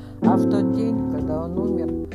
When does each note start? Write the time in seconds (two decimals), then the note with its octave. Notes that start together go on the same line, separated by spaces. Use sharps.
0.22 A2 F#3 A3 C4
1.56 E3 B3 F#4